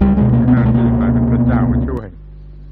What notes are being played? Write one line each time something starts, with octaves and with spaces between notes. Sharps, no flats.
C#2 G3
B2 G#3
A#3
B2 B3
A#3
C#2 A3
A#3
C#2
B2
B2
C#2
C#2